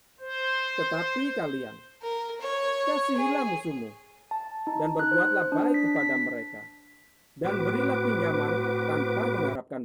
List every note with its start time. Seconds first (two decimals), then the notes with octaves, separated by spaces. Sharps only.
0.20 C5
2.02 A#4
2.41 C#5
3.17 G#4
4.31 A5
4.67 D#4
4.99 F#6
5.11 C5
5.52 D4
5.74 B6
5.96 B6
7.45 A2 C4 F#4 B4 D6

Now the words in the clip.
Tetapi kalian, kasihilah musuhmu, dan berbuatlah baik kepada mereka, dan berilah pinjaman tanpa mengharapkan